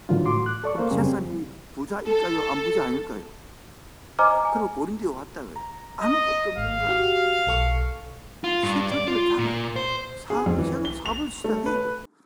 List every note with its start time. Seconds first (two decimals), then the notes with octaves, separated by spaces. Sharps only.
0.09 G#2 D3 E3 F#3 F4
0.25 A2 F#4 C6 D6
0.46 F#6
0.64 A4 D5 C#6
0.77 A#3 C5 F5
0.91 F#2 C#3 G3 C4 G#4
2.08 A4
4.19 C5 D#5 G#5 A#5 D6 F6
4.45 G#5
5.56 A#5
6.00 D#5
6.58 G#1 F5
6.89 F#4 G4
7.47 B1 A4 C#6
8.44 F4
8.63 G2
8.92 D5
9.08 F4
9.39 A#2
9.76 C5
10.30 G#4
10.46 F2
10.58 E3
10.85 G7
11.06 F7
11.44 A3
11.66 B4